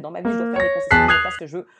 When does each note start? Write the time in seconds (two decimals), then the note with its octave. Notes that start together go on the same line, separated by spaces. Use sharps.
0.25 A#3
0.56 C#5 A#6
0.91 E2 G#4 A5 F#6 B6 C7
1.08 D#6 F#6 G#6 C7 F7